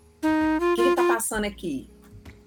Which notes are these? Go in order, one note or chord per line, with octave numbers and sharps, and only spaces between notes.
D#4
F4
F4
F4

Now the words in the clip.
O que está passando aqui?